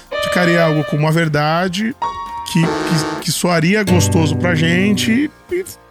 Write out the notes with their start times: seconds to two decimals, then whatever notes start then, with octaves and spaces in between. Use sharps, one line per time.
0.13 D5 D#5
2.02 A#5 C#6
2.63 D2 D#3 E3 A4
3.87 G2 B2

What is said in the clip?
ficaria algo com uma verdade que, que, que soaria gostoso pra gente e